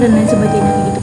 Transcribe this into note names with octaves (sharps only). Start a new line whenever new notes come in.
G2 D5
D#5
D3
G5
G2 G5